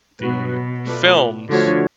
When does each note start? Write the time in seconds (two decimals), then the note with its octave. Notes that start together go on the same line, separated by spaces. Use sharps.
0.22 B2 F#3 B3 F#4 B4
0.86 A3 F4 B4 D5
1.49 D3 F3 A3 D4 F#4 C#5